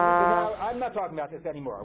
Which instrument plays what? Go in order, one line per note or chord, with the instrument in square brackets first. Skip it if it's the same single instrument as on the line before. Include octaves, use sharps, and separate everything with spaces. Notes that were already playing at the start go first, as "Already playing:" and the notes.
Already playing: [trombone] F3